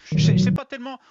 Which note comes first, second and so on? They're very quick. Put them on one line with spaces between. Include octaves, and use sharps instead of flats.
D#3 F#3 A#2